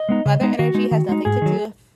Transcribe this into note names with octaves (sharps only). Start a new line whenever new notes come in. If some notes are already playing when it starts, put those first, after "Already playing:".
Already playing: D#5
G#3 B3 D#4
C#3
G#3 B3 D#4
D#3 F#4
G#3 D#4
D#3
G#3 D#4
G#2 G#4
D#3 F#3